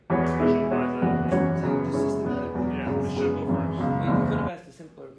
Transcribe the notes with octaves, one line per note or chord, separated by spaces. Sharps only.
E2 E3 B3 F#4 C#5
B2 G#3 E4
B2 B3 F#4 C#5
F#1 E2 E3 B3 F#4
F#2 E3 C#4 F#4 C#5
F#2 C#3 F#3 B3
C#3 G#3 E4 C#5
E2 B2 B3
E2 B2 F#3
G#1 F#2 C#3
F#2 C#3 G#3 B3
G#1 F#2 E3
C#2 B2 F#3
F#1 E2 E3